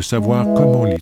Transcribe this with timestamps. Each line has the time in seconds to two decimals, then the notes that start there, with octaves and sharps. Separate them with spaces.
0.16 G#3
0.45 E4 B4 E5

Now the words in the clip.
savoir comment les